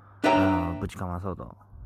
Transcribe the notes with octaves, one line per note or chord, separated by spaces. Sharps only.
D4 B4 C#5 E5 G5 A#5